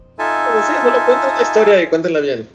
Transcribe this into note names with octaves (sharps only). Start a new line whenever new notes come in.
D#4 F4 A4 E5 G#5 A5